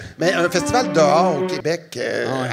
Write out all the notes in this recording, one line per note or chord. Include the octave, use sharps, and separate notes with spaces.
C4
D4
F#3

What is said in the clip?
Mais un festival dehors au Québec euh, Ah ouais.